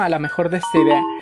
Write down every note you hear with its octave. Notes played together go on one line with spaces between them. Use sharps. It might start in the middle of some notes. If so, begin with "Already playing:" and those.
F#6
A#5
E4
A5